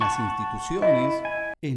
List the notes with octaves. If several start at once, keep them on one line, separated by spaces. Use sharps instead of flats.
F#5 A5 C#6
E4 D#5
G#5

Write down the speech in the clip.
las instituciones, es